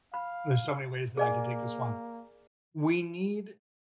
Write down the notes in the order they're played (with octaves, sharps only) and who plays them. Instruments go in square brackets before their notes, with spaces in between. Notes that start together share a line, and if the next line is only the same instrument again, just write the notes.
[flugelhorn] F5 [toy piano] B5
[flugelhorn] A#3 [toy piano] G#4 D5 G#5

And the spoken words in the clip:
There's so many ways that I could take this one. We need